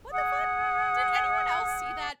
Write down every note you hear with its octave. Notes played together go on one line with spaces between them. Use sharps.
G#4 F#5 D#6